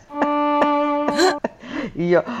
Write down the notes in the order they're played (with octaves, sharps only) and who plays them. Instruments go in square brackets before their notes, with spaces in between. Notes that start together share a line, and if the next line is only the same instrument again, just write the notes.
[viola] D4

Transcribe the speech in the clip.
Y yo,